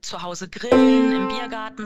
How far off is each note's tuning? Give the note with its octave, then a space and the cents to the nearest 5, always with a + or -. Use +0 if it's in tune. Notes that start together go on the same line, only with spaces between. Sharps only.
C4 +0 A4 +0